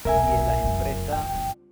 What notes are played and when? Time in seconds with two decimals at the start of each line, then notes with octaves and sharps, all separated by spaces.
0.05 D#1 B1 A#4 E5 G#5
0.61 F1 F#2
1.13 E2 F3 G5
1.33 G1